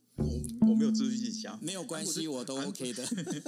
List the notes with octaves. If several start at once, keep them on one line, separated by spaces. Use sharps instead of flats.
D#1 D2
A3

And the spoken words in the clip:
我我没有资讯讲，没有关系，我都 OK 的。